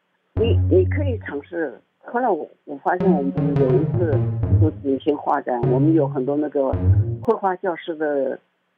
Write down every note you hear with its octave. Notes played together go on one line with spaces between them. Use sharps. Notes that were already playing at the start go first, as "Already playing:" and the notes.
F#2
F#3
D#3
C#3
C#3
D#3
A#2
A#2
F#2
G#2
C#3
F#2
G#2
A#2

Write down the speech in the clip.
你你可以尝试。后来我我发现我们有一次就举行画展，我们有很多那个绘画教师的